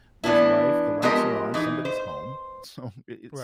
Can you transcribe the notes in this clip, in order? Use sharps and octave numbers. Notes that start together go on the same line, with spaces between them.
E3 B3 D4 E4
F3 G#3 B3 G4 A#4 D#5
E3 D#4
C5